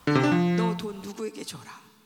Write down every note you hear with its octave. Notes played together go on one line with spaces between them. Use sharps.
D3
C3
D4
F3